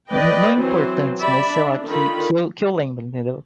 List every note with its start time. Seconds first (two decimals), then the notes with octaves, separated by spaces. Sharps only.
0.11 B4 D5 D#5 G5
0.56 E3 F#3 C4 C5
1.19 G4 D5 E5 B5
1.50 D4
1.85 D3 D#3 F4 B5